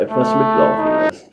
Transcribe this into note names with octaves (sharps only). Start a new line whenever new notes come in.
A3
D#4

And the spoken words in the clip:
etwas mitlaufen lässt.